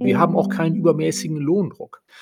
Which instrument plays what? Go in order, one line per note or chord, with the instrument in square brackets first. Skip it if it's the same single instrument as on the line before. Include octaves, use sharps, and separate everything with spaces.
[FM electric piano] G3 B3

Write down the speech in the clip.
Wir haben auch keinen übermäßigen Lohndruck.